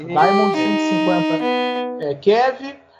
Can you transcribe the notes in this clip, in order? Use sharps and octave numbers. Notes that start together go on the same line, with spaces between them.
G4
D#4
B3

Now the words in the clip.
Uhum, Diamond é. 150 é, keV,